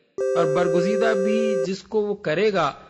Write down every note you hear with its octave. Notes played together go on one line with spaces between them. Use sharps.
G4 C5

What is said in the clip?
اور برگزیدہ بھی جس کو وہ کرے گا،